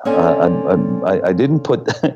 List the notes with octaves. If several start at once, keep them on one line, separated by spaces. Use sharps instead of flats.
A#3 C4 C#4 A4 D5 G#5